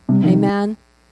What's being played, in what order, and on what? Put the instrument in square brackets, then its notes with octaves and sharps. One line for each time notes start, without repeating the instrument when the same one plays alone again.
[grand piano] C3 [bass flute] G3
[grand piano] D#3 [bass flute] F3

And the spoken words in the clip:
Amen.